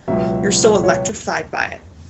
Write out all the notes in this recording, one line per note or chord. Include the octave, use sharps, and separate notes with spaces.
C#2 B2 F#3 E5
C#5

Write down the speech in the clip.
you're so electrified by it.